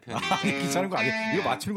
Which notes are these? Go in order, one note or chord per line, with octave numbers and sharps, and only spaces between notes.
G4
C#3
A3
G2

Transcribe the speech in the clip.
표현인데. 아니 귀찮은 거 아니에요. 이거 맞추는